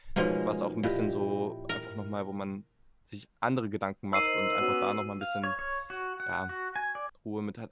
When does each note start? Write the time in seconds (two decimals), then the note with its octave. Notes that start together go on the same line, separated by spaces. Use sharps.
0.16 B2 F3 G#3 A#3 C#4 D#4
0.83 A#2 E4 G4 D#5
1.69 A#4
4.13 D#4 A#4 C5 E6 C7 D#7
4.60 B3 C#4 F#4
5.21 F5
5.44 C#5
5.59 C#5
5.90 F#4
6.20 F#5
6.49 F#4
6.76 G#5
6.95 D5